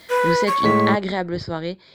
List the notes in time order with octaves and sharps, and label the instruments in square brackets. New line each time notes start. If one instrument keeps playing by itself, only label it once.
[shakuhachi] B4
C#6
[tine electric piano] A2 G#3 B6